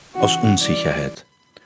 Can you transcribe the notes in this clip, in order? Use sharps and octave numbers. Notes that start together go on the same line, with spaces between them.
C#3 E3 F#4
E3 G3 D5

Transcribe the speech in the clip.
aus Unsicherheit.